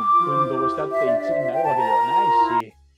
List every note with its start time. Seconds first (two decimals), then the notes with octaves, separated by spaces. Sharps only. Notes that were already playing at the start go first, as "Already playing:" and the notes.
Already playing: D6
0.10 F4
0.26 C5
0.42 E4
0.58 G4
0.75 G4
0.90 F4 E5
1.04 D4 D5
1.15 E5
1.24 C5
1.39 F4 E5
1.52 G5
1.56 C5
1.63 A5
1.72 C5 A#5
1.88 A#4
2.04 F4
2.21 F4
2.37 E4